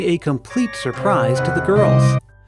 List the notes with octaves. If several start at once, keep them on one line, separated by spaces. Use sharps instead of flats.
C#5 D6 A#6
C3 C4 F5
E2 D#3 B4 F#5
C2 C5 D#5 D6